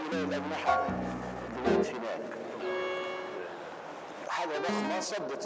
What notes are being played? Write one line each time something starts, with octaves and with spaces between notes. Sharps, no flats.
F#2
C5 F5 F#5 C#6 F6
B1
F3 G3 G#3 A#3 F4 G4
F#4 C#5 D5
A#5
G4
G#3
D#4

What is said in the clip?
يلاقي الأجنحة لغاية هناك. حاجة ضخمة صدت